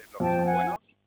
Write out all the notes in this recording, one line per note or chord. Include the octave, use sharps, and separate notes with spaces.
F2 G5 A5
F#5 G#5